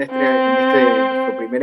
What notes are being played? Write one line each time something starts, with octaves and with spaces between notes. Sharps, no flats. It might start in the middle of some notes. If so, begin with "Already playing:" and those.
C4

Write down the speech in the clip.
este, en este nuestro primer